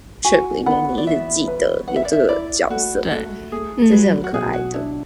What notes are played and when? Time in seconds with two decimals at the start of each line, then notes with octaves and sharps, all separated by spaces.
0.24 F#4 G#5
0.66 B3 F#5
0.98 D5
1.07 E3 E5
1.48 B4
1.88 B4 F#5
1.96 E5
2.05 D5
2.13 E5
2.29 E4 D5
2.70 A3 F#4
3.11 A3 F#4
3.52 A3 G#4
3.92 F#3 B4
4.24 F#4
4.33 B2 G#4
4.53 F#4
4.74 D4 E4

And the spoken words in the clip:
trip 里面，嗯、你一直记得有这个角色，对，这是很可爱的，